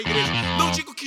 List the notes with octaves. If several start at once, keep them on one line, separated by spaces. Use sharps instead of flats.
E2
C#3
E2
A#2
F2